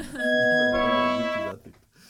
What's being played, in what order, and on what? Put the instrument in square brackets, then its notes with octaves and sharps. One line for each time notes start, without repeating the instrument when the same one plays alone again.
[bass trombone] B3 [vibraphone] D#5 [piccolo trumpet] G#6
[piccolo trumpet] E4 [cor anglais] C#5